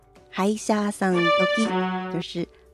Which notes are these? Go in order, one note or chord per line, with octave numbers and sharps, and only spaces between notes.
D5
F#3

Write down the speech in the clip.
歯医者さんドキ，就是